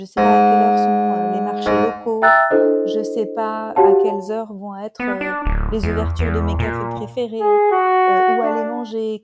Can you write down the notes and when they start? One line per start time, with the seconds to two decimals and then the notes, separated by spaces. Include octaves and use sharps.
0.17 G#2
1.66 G#2
2.22 E5 G5 A#5 E6 F#6 A6
2.51 D4 E4 A4 C5 D#5
3.76 F#4 G4 C#5 F5 F#5 A5
5.00 B3
5.21 D4
5.45 D1
5.83 E2
6.19 E2
6.59 A#2
7.40 G#4
7.72 F#4
8.44 D4